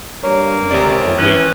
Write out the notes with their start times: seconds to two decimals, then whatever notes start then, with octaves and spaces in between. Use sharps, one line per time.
0.23 G2 A#3 C#5
0.71 G#1 C3 D5
1.18 E3 C#4 F#6